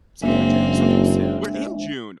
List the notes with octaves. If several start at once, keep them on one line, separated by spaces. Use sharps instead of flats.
F#1 G#3 A#3 C4 D4 E5